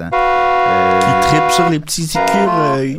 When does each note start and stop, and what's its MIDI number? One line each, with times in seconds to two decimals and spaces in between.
0.12 1.68 66
0.12 1.68 71
0.12 1.68 77
2.15 2.44 42
2.15 2.44 71
2.15 2.44 77
2.15 2.44 82
2.46 2.74 57
2.46 2.74 65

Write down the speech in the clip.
ans. Euh, Qui tripe sur les petits écureuils.